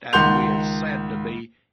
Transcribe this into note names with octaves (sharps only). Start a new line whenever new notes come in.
C#2 D#3 F#5 C6 G6 F7